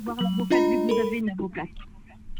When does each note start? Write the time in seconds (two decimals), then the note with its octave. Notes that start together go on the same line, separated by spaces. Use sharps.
0.19 F#3 F#7
0.50 D4 F4 D#5 A#5 B5
0.89 A4 A#4 B5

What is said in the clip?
voir l'avocate vu que vous avez une avocate.